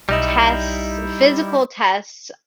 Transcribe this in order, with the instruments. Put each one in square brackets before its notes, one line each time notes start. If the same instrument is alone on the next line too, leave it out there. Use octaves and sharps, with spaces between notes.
[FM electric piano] B1 D#5 [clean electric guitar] G3 D#4 E4